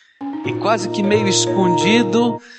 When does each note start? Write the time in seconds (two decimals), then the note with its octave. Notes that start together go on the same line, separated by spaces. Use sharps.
0.21 C#4
0.33 D#4
0.44 A#2 F#4
0.79 A#3 D#4
1.04 C#5
1.12 A#2 A#4
1.47 A#3 D#4 C#5
1.81 C#3 A#4
2.14 A#3 D#4